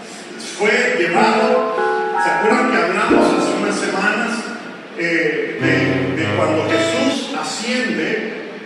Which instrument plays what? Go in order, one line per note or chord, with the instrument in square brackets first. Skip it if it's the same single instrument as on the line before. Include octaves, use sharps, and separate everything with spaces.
[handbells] A3 A#3 A4 F5 C7 D7
A4 E5
C6
F#4 A4 G#5 F#6
G5 G#5 A#5 E6 F#6 G#6
A3 C4 E4 G5 D6 E6
[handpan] C4 D4 D#4 F4 G#4 A#4
[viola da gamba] F#2 C3
G#2
E4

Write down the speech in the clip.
fue llevado, ¿se acuerdan que hablamos hace unas semanas eh, de cuando Jesús asciende?